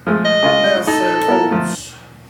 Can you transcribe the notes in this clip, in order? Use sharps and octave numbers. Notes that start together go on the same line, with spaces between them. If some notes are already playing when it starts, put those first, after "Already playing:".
F3 G#3 A3
D#5
C#3 G#3 F4
D#4 A4
B3 E4 A#4
F3 A3